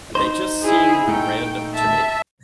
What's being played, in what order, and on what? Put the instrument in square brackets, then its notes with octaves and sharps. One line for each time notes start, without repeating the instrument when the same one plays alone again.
[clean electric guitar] D#4 C5
[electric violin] E4 G#4
[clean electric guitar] A#2 A3 D#4 [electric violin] G5
[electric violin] E5 A5